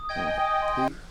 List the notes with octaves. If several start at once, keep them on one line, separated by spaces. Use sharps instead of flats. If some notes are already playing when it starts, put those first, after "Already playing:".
Already playing: D#6
D#5 G5 G#6
G#5
D#6
C6